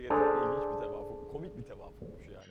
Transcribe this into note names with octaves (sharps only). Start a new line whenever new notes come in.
D4 G#4 A4 C5